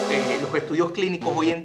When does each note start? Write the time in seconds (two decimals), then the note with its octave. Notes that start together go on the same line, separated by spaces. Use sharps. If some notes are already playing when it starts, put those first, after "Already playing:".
Already playing: G#3 B3 G4 C#5 E5
1.21 A#2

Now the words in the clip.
eh, los estudios clínicos hoy en